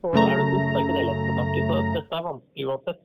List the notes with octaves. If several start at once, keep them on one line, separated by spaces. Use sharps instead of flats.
F#2 C#3 A3 A#5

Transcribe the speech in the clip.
Og er du sist, så er ikke det lett å få tak i. Så dette er vanskelig uansett.